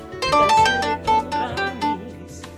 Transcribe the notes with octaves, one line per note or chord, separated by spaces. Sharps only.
C5
D4 D5
A5
A4
G5
D4
A4
D4
G4
D4